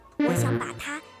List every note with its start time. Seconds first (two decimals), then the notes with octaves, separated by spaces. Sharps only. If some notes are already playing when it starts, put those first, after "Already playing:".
0.20 D4
0.28 F3
0.37 A#2